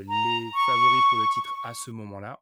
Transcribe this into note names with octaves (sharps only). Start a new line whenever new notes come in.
A#5
C#6